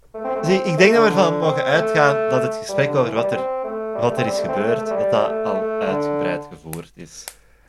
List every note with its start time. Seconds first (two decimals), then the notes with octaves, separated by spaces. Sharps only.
0.14 A3
0.24 C4
0.35 A3
0.46 C4
0.78 A3
0.94 D3
1.09 D3
1.42 C4
1.73 A3
2.69 G3
2.84 D3
3.00 E3
3.16 G3
3.32 C4
3.64 A3
3.95 G3
4.06 A3
4.17 C4
4.27 G3
4.38 A3
4.48 C4
4.59 A3
4.70 A3
4.80 A3
4.91 G3
5.23 A3
5.54 A3
5.86 D3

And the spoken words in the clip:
Zie, ik denk dat we ervan mogen uitgaan dat het gesprek over wat er, wat er is gebeurd, dat dat al uitgebreid gevoerd is.